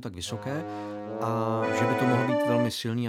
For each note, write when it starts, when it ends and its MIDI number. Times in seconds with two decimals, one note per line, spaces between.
0.24 1.27 44
1.07 2.27 45
1.61 2.28 59
1.61 2.28 60
1.61 2.28 71
2.28 2.65 62
2.28 2.68 74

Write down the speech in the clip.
tak vysoké a že by to mohlo být velmi silný